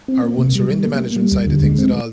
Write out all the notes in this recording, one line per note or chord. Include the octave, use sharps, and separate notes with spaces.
C4
A#3
C3
G3
G3
A#3
A#3
G3
D#2
D3
G#3
C4